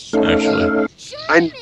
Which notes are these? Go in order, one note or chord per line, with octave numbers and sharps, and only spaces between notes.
A3 C#4 D#4 A4 F5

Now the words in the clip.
actually. I